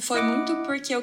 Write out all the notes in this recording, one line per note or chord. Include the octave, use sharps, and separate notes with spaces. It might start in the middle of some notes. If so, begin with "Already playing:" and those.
E4 D#5 F#5 D6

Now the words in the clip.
foi muito porque eu